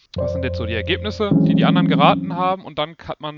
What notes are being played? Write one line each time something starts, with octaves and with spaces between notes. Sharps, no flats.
F2 C5 D5
E3 F#3 G#3 C4 C#4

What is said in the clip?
was sind jetzt so die Ergebnisse, die die anderen geraten haben und dann hat man